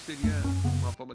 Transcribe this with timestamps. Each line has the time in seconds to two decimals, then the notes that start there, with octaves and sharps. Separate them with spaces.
0.23 F#2 A3
0.44 F#2 C#4
0.64 C#3 B3